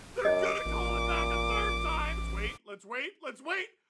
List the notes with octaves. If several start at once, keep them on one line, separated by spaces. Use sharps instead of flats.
F#2 D#5 D6
A1 A#2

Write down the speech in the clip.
They're gonna call it back a third time. Let's wait, let's wait, let's wait.